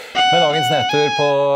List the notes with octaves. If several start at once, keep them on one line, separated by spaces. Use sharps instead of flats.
F#5
F#5
G#5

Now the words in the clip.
Med dagens nedtur på